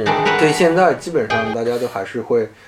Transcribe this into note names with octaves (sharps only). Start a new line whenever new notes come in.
D#3 E3 G#3 D4 D#4
A#4 B4 C#5 E5 F#5
G#4 G5 G#5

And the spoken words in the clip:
嗯。所以现在基本上大家都还是会